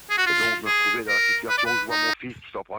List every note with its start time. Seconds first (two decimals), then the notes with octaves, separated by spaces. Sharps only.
0.10 G#4
0.18 F#4
0.27 F4
0.66 G#4
1.08 A#4
1.49 B4
1.58 D5
1.66 B4
1.90 D#4